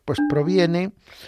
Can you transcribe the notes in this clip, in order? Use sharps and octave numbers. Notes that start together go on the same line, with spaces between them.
D4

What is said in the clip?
Pues proviene